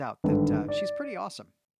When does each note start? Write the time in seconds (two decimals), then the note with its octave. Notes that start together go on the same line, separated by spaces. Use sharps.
0.24 G#1 G2 D3 B4
0.68 D5